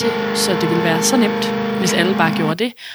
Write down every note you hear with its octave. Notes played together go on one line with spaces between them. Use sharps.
G#3 A#3